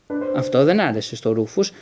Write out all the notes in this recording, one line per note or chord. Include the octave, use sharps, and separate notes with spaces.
D4 B4
C5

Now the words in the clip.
Αυτό δεν άρεσε στο Ρούφου